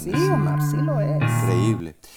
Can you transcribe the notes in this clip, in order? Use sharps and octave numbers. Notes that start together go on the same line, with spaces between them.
D3
A#2 D#3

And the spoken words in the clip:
Sí, Omar, sí lo es. Increíble.